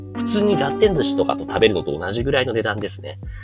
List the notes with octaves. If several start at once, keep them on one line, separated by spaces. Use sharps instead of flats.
A#3
G4
C#4
G4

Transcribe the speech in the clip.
普通にガッテン寿司とかと食べるのと同じぐらいの値段ですね。